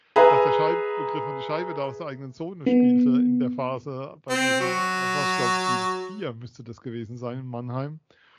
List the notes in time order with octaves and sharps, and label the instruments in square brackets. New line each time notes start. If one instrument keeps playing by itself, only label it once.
[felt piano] G#4 B4 E5 A#5
[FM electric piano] B3
[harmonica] C4
F#3